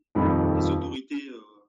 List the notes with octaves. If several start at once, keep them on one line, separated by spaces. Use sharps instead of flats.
D#1 F2 D#3 F3 B5